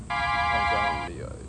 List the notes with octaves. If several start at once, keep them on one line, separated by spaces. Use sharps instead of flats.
F5 G#5 B5 C6 D6